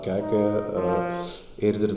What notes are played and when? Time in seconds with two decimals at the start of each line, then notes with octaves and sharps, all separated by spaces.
0.21 D#4
0.75 F3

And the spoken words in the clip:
kijken. eh, eerder